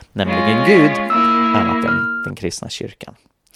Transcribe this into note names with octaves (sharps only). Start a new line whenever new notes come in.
G#3 C#4 F4
B6
A#3 E4 E6
F6